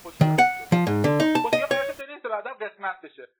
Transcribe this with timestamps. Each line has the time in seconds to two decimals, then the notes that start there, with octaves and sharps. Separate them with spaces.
0.21 D#3
0.38 F#5
0.72 F3
0.87 G#2
1.04 D3
1.20 D#4
1.35 A5
1.53 D#5
1.71 C#5